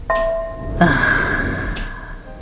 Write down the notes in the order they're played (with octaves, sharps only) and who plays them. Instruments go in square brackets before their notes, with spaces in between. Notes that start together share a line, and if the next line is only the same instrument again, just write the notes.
[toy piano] E5 C6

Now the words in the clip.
啊，